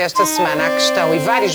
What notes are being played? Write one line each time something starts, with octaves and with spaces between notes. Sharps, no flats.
D#4 C6
A5
C5
C4 D5
A#5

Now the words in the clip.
esta semana a questão, e vários